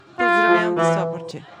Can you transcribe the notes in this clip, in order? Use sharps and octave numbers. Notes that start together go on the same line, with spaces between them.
F4
F3
E3